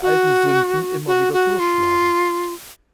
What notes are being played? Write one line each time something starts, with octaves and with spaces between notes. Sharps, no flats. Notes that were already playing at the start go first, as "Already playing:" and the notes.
F#4
F#4
F#4
F4